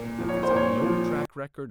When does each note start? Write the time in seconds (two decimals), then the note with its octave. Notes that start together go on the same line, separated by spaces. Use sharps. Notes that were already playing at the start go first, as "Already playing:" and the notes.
Already playing: A#2
0.19 F3
0.29 C#5
0.43 C5
0.50 A#2
0.56 C#5
0.82 F3